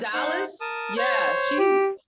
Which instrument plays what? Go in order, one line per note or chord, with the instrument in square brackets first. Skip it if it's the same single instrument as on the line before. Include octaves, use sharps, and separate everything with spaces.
[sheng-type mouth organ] D#4 C5 F#5
A#4 A5 D#6
C5 C#5
[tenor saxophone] G4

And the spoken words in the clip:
Dallas. Yeah, she's